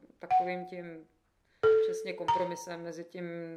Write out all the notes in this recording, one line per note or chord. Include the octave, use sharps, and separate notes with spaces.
F#5
A4
A#5